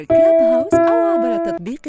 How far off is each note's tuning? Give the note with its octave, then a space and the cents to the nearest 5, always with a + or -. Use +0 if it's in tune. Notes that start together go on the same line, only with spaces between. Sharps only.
E4 -5
E4 +30